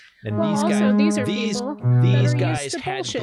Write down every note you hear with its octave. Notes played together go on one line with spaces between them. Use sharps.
G#3
B2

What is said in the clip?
And Well, these also, guys, these are these, people these guys had bullshit.